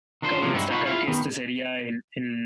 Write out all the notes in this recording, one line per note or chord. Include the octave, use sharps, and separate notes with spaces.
D#3 D4 E4 F4 C5
C3 E3 F3 A#3 D4
G2 F#3 G#3 C#4 D#4 E4
D#4 F4 F#4 B4 C#5
E4 F4 G#4 F5
D#3 B3